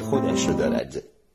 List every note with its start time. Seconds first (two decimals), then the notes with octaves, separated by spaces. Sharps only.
0.01 A2
0.15 C4
0.30 G3
0.44 F2
0.60 A#3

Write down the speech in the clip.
خودش را دارد.